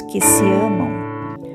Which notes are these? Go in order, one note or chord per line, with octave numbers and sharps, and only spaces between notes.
A2 D4 A5 D7